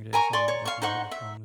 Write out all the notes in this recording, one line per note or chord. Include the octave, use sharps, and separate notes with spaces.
A#4 G#5 A#5 C#6
D5 C6 C#6
C#5
F5 C#6
D#4 C5 F#5 C#6
E5